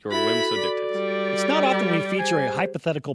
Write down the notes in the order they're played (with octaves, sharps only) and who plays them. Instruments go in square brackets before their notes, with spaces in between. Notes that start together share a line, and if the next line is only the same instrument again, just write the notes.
[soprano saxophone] E4 [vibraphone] F#4 A4 [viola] B5
[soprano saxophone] D5
[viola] G3
[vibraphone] G4 G#4 C5 [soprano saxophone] G#5